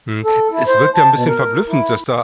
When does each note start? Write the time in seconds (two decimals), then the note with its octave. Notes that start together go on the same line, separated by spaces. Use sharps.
0.25 A4
0.52 E4
0.67 C5
0.95 A5
1.13 B2
1.28 A#4
1.69 E4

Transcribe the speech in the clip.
Hm. Es wirkt ja ein bisschen verblüffend, dass da